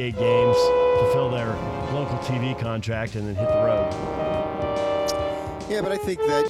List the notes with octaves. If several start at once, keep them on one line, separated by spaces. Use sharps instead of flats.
E2 C#3 F3 B4
F#2 D#3 G3 D#5
D#5
D5
G#4
A4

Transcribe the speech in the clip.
eight games, fulfill their local TV contract, and then hit the road. Yeah, but I think that